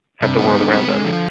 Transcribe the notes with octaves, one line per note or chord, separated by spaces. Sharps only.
G2 C3
G2 B3
G#2
G3
D3
C3 B3
G#3
D3
F3